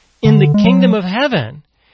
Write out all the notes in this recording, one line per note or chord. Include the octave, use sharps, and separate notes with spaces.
D3
G#3
F#3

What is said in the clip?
in the kingdom of heaven.